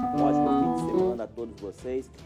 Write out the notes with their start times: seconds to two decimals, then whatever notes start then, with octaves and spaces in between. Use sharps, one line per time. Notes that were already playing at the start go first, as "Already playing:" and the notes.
Already playing: B3
0.13 D3
0.45 C#3
0.61 E3
0.77 E3
0.93 F#3